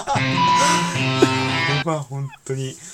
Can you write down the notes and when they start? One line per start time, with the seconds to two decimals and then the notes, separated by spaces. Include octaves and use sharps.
0.16 C3
0.33 F3 B5
0.95 C3
1.48 E3
1.69 F2 G5